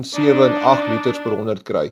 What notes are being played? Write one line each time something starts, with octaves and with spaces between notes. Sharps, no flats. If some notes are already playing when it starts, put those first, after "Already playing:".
D4 D#4 D5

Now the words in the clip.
7 en 8 liters per 100 kry.